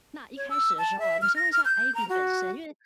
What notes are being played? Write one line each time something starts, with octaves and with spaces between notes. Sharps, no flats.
C#5
E6
A5
E5
F6
A#6
F6
G6
A#5
F#4